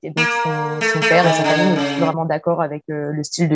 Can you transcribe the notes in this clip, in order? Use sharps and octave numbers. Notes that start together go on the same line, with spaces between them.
A#3
A3
A3
D#3
D3
C#3